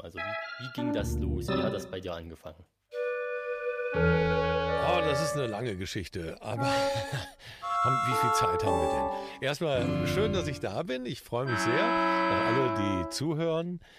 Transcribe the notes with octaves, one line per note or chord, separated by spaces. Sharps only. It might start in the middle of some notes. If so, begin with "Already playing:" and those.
E5 G#5
F6
D4
D2 A#2
C3 F#3 G3 D#6 E6 A6
B4 D5
E2 C#4 A4 F6
D5
C#4
F5 C#6 E6
A4
G3 C#4 A5
G1 F2 D3 F4
F#3 C#4 E4 G6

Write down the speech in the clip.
Also wie, wie ging das los? Wie hat das bei dir angefangen? Oh, das ist eine lange Geschichte, aber Haben, wie viel Zeit haben wir denn? Erstmal schön, dass ich da bin. Ich freue mich sehr. Auch alle, die zuhören,